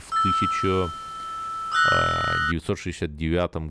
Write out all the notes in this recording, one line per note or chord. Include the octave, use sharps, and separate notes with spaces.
E6 A6
D#6 E6 F#6 A#6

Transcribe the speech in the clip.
в 1969